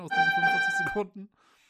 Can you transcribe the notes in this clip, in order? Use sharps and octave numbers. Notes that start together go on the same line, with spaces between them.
G5
G5